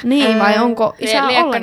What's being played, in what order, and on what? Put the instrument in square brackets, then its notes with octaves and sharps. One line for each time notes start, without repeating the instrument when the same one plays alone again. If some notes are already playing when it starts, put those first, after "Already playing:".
[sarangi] A3